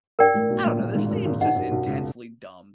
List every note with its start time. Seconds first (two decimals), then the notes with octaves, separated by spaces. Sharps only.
0.19 G2 A#4 D5 G5
0.34 A1 A2
0.50 B1 B2
0.64 A#1 A#2
0.79 A#1 A#2
0.95 G#1 G#2
1.11 F#2
1.25 G#1 G#2
1.41 G2 D#4 G4 C5 D#5 F#5
1.56 F#2
1.71 B1 B2
1.86 C#2 C#3